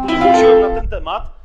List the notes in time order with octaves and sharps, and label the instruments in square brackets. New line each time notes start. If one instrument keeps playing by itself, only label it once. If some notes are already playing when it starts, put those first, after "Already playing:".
Already playing: [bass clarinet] C4
[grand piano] E4
F4
A4